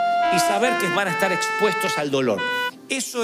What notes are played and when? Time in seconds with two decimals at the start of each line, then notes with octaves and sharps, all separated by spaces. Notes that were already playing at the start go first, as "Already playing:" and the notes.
Already playing: F5
0.22 E4
0.65 F4
1.08 A4
2.37 B4